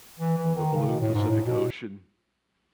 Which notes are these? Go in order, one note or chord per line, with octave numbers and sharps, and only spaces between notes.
E3
E3
D#3
C#3
B2
A2
G#2
A2
B2